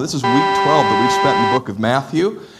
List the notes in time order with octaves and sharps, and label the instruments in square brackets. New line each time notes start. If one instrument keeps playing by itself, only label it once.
[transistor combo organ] G4 B5